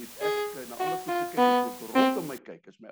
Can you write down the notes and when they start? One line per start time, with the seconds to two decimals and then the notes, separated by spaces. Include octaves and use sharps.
0.22 G#4
0.80 F#4
1.08 F4
1.38 B3
1.95 C4